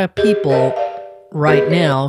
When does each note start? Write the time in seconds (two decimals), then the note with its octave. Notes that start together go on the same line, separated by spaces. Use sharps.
0.18 G4 G#4 D#5
0.50 A#4 B4 D#5 E5 A5
0.76 D5 F5
1.47 B3 G4 G#4 B4 D#5
1.71 C#5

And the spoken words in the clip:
of people right now